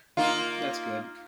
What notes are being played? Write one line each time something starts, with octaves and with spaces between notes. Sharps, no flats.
A#3 D#4 F4